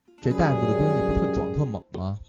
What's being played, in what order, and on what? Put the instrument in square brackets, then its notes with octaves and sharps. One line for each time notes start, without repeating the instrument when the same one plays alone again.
[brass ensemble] C#2 F#2 G3 G#4